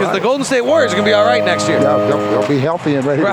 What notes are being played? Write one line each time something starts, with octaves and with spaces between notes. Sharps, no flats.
G#2 D#5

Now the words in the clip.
Because the Golden State Warriors are going to be all right next year. Yeah, they'll, they'll be healthy and ready right.